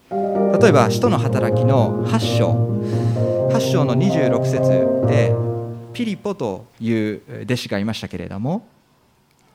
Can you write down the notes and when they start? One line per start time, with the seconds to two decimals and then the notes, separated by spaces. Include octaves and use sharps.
0.11 G3 F5
0.23 D#5
0.35 G3 A#4 D5
0.59 A#2
0.82 A#3
1.05 A#2
1.29 G#3 G#4 C5
1.52 A#2
1.75 G#3
1.98 A#2
2.22 A#2 A#4 D5
2.46 A#2
2.69 G#3
2.92 A#2
3.16 A#3 C5 D#5
3.39 C3
3.63 C3
3.86 C3
4.05 F5
4.09 C3 C5 D#5
4.33 C3
4.56 C3 C5 D#5
4.80 A#3
5.03 A#2 A#4 D5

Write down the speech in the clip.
例えば使徒の働きの8章。8章の26節で ピリポという弟子がいましたけれども